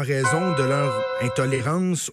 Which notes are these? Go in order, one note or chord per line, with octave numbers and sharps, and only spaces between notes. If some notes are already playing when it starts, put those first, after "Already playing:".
C5 F#5 B5 C6 E6